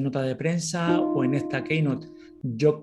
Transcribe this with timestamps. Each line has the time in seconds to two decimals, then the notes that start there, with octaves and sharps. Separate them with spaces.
0.88 D#4 F4